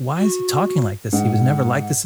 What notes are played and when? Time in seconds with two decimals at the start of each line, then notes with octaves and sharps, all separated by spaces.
0.17 F#4
1.13 G#2 F#5